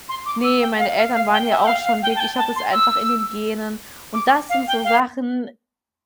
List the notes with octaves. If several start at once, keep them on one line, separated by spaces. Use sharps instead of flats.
C6
D6
E6
G5
F5
F5
F5
G5
E5
G5
F5
F5
G5
A5
G5
A5
C6
E6
D6
F5
G5
F5